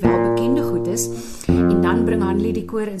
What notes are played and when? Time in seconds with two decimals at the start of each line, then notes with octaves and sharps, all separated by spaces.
0.05 A#2
1.49 F2